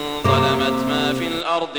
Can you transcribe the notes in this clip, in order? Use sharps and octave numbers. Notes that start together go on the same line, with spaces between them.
C3 A#3